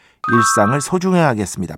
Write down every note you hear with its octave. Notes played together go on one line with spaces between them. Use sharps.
C#6 D#6 E6 G6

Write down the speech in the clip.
일상을 소중해야겠습니다.